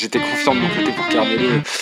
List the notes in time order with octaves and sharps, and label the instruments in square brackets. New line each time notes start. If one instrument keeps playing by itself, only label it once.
[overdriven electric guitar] D4
G3
F3
G#3
D#4
G4
F4
D#4
C4
G3
D3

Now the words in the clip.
j'étais confiant de mon côté pour Carmelo. Euh,